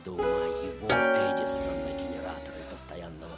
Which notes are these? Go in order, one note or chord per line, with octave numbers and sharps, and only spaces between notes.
G#4 B4
A#3 C#4 F#4 D5 G5